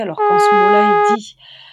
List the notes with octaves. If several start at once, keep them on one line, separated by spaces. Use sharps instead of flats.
G#4